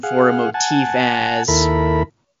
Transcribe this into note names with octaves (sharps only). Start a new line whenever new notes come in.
G#4 F5 F#5
F#5 G#5 A5
D#2 E4 A4 A#4 B5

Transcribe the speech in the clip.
for a motif as